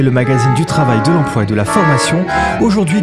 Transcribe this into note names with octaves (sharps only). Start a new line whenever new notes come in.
G#4 A4
G#3 C#4
D4 A#4 C#5 D5 E5
C4 E4 B4 F5 G5 G#5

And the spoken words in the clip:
le magazine du travail, de l'emploi et de la formation. Aujourd'hui,